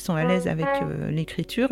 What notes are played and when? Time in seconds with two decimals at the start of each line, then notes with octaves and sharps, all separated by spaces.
0.21 B3
0.62 C#4